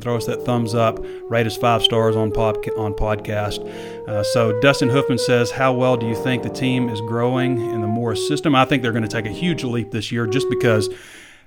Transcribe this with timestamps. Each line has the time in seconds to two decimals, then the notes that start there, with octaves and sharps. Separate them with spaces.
0.11 G2 D#3 G3 A4
0.47 A#4
0.84 F#4
1.21 F#4
1.56 G4
1.93 A4
2.29 G#4
2.64 A4
3.01 G#2 F3 A3 G#4
3.37 G#4
3.73 A#4
4.10 C5
4.45 B4
4.81 A#4
5.18 B4
5.54 A#4
5.90 F2 D3 G3
6.63 A#4
7.35 F4
8.06 F#4
8.43 G4
8.79 G2 D#3 G#3
10.24 F#4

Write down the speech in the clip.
Throw us that thumbs up. Rate us five stars on pod, on podcast. Uh, so Dustin Hoofman says, "How well do you think the team is growing in the Morris system?" I think they're going to take a huge leap this year, just because.